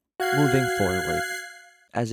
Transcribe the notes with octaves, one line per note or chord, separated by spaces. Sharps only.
F#4 F5 F#6 G#6 C7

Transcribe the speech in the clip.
moving forward as